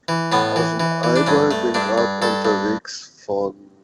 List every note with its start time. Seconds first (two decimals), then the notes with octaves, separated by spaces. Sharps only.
0.08 E3
0.32 A2 B3
0.56 E3
0.80 E3
1.03 E3
1.16 D4
1.27 G2 C#4
1.51 A3
1.74 G2 D4
1.98 G2
2.22 G2 A4
2.45 G2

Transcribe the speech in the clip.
aus dem Allgäu, bin gerade unterwegs von